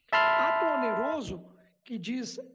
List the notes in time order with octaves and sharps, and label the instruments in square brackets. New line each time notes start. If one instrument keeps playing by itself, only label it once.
[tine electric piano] E5 A5 B5 C6 F6